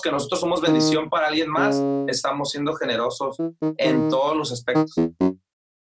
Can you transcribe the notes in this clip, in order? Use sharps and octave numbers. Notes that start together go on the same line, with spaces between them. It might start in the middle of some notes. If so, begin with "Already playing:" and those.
D#3
C#3
E3
D#3
D#3
D#3
E2
F#2